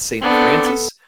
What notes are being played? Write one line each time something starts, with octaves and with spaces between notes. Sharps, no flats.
B3 C4 D4 A4